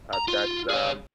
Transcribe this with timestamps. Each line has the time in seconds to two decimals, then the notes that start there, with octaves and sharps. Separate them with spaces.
0.13 A#5
0.28 F4
0.70 G#4 C#5